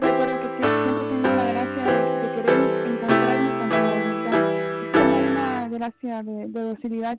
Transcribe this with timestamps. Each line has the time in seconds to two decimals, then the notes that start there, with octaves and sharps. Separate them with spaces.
0.02 E3 C4 E4 G4
0.62 A2 A3 D4 A4
1.24 G2 G3 C4
1.85 E3 C4 G4
2.48 E3 G3 C4 A4
3.08 C3 A3 E4 G4
3.71 E3 A3 E4 G4
4.32 E3 G3 E4
4.93 G2 E3 G3 E4 A4